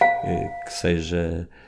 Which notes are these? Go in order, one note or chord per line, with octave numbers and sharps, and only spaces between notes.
F5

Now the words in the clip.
eh, que seja